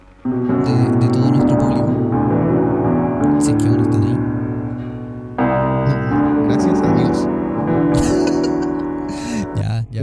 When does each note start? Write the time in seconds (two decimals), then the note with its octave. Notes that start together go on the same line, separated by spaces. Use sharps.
0.25 C3
0.32 B2
0.49 F#2 F#3
0.67 A2
0.79 C3
0.85 B2
1.04 B2
1.21 D2 D3
1.39 C2 C3
1.58 D2 D3
1.76 A2
1.87 C3
1.94 B2
2.12 D2 D3
2.30 E2 E3
2.42 E3
2.48 F#2 F#3
2.84 E2 E3
3.20 D2 D3
3.46 A2
3.70 B2
5.38 C2 C3
6.11 D2 D3
6.37 A3
6.48 G3
6.59 F#2 F#3
6.83 E2 E3
7.55 D2 D3
7.67 E3
7.73 D2 D3
7.92 E2 E3
8.10 F#3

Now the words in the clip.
de, de todo nuestro público. Si es que aún están ahí. No, no, gracias a Dios. Ya, ya.